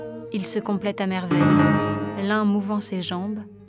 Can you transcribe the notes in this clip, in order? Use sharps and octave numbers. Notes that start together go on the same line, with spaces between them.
D3
G#2
D3
G#2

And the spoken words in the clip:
ils se complètent à merveille, l'un mouvant ses jambes,